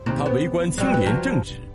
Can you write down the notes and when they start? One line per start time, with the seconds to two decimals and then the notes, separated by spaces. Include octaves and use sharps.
0.06 D#2 C3
0.26 B3
0.78 F#3 G3
0.94 B4
1.06 F3 F#3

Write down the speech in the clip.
他为官清廉正直，